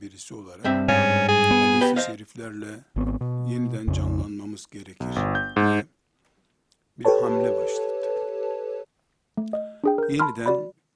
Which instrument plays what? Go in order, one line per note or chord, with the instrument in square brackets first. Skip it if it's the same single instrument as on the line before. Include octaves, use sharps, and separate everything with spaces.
[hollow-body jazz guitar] G2 C4 E5
[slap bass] G#2 [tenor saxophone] C#4
[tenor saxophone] G#4
[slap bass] B3
[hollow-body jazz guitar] G4 B4 G5
C5 D#5 F5
[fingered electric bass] G#1 B3 C4
B2
A#1 F2 C#3
[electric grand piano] B1
G1
G6
G#2
[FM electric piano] G4 A4 B4 C#5 A5
[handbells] A3
D#5
D4 G#4 G5
A#4 G6
A5 B5 C6 F6
F#4 D5 B5